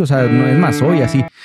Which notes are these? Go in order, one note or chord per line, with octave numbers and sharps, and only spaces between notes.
D3
E3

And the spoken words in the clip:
O sea, no, es más, soy así.